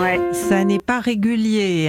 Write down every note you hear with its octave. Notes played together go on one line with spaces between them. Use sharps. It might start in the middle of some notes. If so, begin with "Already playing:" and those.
Already playing: C5
F4
F4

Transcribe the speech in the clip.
Ouais. ça n'est pas régulier.